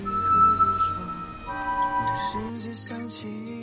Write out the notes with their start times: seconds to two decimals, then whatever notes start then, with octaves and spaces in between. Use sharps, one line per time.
0.05 F#2 E6
1.48 D4 C#5 G5 B5